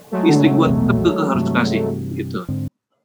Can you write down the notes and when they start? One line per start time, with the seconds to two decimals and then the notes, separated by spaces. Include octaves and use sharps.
0.11 F#3 G#3 A3
0.66 A#1 E2
1.35 G2 C3 E3
2.49 G#2 D3 C4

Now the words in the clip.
Istri gua Hmm. tetap kekeh harus kasih, gitu.